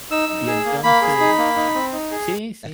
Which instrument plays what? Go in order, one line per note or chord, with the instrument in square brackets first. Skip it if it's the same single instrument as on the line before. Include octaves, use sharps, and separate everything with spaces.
[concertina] D#4 E6
D#4
G#4
A#3
A#3 B5
G#4
D#4
A#3
D#4
C4
D#4
G#4